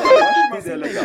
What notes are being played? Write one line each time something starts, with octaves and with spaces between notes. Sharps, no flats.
C6
C5
D#5
G#5